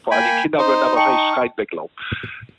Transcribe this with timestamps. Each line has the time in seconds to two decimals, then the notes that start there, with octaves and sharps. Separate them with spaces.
0.11 A#3 G5 G#5 B5
0.58 D#4 C5
0.97 G5 A5 C#6 C#7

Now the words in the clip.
Vor allem Kinder würden da wahrscheinlich schreiend weglaufen.